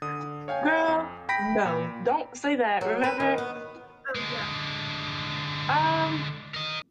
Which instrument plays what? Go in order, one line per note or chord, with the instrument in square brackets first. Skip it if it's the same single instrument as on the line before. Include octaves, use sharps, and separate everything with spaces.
[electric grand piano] D3 D#6
C#5 F5 G5 G#5
F2
G5 B5 A#6 B6 D7
A#2
[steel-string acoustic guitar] F#3
B4
D#3
B3
[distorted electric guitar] D3 G#3
A#4 D#5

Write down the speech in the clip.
Because, Girl, no, don't say that. Remember? oh yeah, Um,